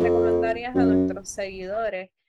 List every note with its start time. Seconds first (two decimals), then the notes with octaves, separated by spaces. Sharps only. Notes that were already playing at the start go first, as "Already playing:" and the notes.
Already playing: F2
0.75 F#2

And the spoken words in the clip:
recomendarías a nuestros seguidores